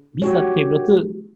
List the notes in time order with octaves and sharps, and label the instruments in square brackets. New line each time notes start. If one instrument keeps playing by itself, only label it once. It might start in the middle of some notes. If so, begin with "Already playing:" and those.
[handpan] F#4 G4 C#5